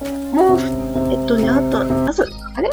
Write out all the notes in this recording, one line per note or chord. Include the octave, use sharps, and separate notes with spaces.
C#4
C3
C3
C3
C3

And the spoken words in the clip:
もう、えっとね、あと、あ、そう、あれ？